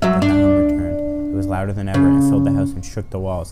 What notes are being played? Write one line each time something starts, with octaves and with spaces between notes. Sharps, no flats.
F#3 E5
D4
C#3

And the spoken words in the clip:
Then the hum returned. It was louder than ever, and it filled the house and shook the walls.